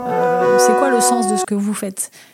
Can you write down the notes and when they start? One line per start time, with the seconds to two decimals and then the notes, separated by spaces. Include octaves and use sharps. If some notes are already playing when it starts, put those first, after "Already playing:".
Already playing: B3
0.09 A4
0.17 B4
0.40 F#4 B4
0.88 F#4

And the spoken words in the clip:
c'est quoi le sens de ce que vous faites?